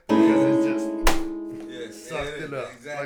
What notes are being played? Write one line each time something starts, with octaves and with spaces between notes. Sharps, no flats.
G#3 A3 C#4 D#4 E4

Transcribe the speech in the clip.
because Yeah, it's just yeah, sucked yeah, it up Exactly.